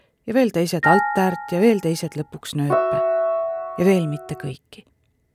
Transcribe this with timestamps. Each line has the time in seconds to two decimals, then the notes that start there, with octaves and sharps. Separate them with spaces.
0.83 G#5 A5 F6 A#6
2.70 F#4 E5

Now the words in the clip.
ja veel teised altäärt ja veel teised lõpuks nööpe. ja veel mitte kõiki.